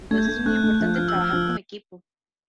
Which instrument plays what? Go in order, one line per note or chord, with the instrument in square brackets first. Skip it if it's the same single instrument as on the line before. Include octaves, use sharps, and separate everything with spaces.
[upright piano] A3 [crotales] G#6
[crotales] G6
G#6
[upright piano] A3
[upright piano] A3 [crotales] F#6
[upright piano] A3
[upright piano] F3 [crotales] F#6
[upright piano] F3 [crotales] F6
[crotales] E6
[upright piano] F3
[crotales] F6
[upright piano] F3